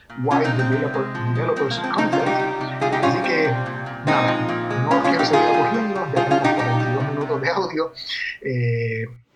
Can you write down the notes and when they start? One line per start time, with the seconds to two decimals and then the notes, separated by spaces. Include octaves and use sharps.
0.10 A#2
0.31 C3 C#4 F4
0.44 C4 D#4
0.52 G#3
0.59 C4
0.72 C3
0.94 G#3
1.15 F3
1.35 G#3
1.56 G#3 C4
1.71 A#3
1.77 F3
1.84 C4
1.98 C3 C4 D#4
2.12 C#4 F4
2.19 G3
2.26 D#4 G4
2.39 G3
2.61 C3
2.81 G3 F4 G#4
2.92 D#4 G4
3.02 G3 C#4 F4
3.24 G3 C4
3.45 C3
3.66 A#2
3.86 A#2
4.07 G#3 C4 D#4
4.28 F3
4.49 A#2
4.70 G#3
4.91 F3 C#4 F4
5.04 C#4 F4
5.11 A#2
5.19 D#4 G4
5.33 G3 F4 G#4
5.54 G3
5.74 G3
5.95 G3
6.16 G3 F4 G#4
6.31 C#4 F4
6.37 G3
6.44 D#4 G4
6.58 G3 D#4 G4
6.80 G3
7.00 C3
7.21 C3